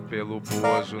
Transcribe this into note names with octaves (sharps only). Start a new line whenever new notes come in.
A#4 D5 F5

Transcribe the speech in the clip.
pelo Bozo,